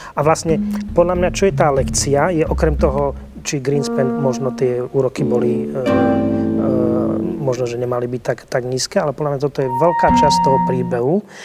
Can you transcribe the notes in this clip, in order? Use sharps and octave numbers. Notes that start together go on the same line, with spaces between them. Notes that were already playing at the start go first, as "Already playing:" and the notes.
G2
G#3
D1
D1
C#3
D1
G#2
C2
C#2
A#3
D2
A1 G2 C4 D5
A#5
F3 B3